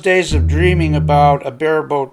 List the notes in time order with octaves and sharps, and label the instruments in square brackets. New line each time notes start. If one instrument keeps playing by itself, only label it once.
[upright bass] E2 D#3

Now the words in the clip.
days of dreaming about a bareboat